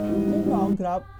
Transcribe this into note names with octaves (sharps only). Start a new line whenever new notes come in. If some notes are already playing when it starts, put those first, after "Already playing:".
Already playing: G#2 D#5
E3 G3
G#2
E3 G3